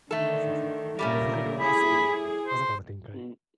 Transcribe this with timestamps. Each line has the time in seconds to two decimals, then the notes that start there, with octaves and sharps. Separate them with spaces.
0.11 D3 D#3 A3 A4
0.99 A#2 G3 A3 C#4 A#4
1.60 E4 G#4 B5
2.46 C5